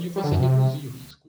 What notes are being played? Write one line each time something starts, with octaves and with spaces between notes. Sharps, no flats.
G3
D3
F#2
C3